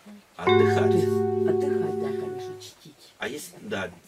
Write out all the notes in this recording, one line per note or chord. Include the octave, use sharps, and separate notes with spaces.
G#2 A3 F#4 G4